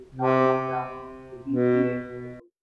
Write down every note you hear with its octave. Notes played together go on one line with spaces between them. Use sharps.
C3
B2